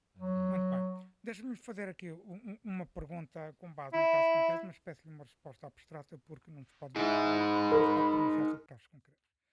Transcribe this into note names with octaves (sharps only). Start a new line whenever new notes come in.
F#3
E4
D#4 E4 G#4
B5
A#4